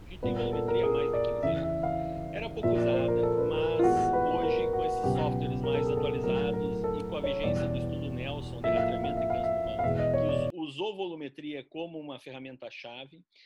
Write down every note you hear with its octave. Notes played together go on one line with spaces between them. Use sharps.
A#2 G3 B3 B4
A#4
A4
A#4
G#4
D5
E2 C#3 E3 E5
E5
F5
A#2 F3 A#3 E5
D5
C5
A#4
A4
B4
A#4
F4
A2 E3 G#3 B3 F#4
B4
A#4
F#4
C#2 B2 F#3 B3 G4
A#4
A4
G#4
A4
A2 F#3 A3 A#4
A#4
A4
C#5
E2 B2 G3 D5
A2 F3 A#3 E5
F5
E5
F5
E5
F5
E5
F5
E2 B2 G#3 E5
D#5
C#5
D5